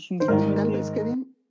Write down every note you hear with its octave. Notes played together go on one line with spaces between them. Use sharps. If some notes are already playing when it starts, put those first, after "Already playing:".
C5
G#2 D#3 A#4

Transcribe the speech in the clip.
sinceramente tal vez, Kevin,